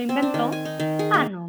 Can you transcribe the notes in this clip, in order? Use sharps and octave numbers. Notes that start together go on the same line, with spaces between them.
C4
D4
D#3
G#5
D#4
D#3
G#4
A#3